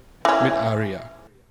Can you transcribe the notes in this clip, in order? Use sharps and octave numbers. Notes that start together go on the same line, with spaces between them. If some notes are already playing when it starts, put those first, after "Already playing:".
E3 C#4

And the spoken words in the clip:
mit Arya.